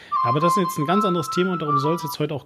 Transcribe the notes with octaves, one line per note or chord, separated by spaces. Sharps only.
D6
C6
C6
C6
E6
E6
F6
E6
D6
B5